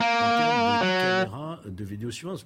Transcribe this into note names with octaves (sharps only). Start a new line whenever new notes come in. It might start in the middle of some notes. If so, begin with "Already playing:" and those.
A#3
F#3